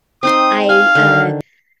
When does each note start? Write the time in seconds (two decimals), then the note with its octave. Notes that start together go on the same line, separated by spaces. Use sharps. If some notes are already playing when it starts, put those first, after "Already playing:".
0.23 C4 D#4 C6 D#6
0.69 F5 G#5
0.95 D3 D#3